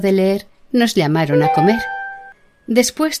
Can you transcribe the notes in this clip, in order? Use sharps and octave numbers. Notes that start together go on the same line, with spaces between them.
B4
G5
A5
G5